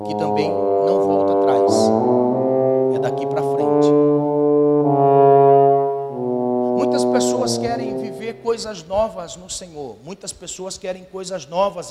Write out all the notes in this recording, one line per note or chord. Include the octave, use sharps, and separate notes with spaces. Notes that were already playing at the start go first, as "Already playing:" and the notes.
Already playing: G#2
G2
G2
A2
B2
C3
C#3
D3
D3
C#3
B2
A#2
C3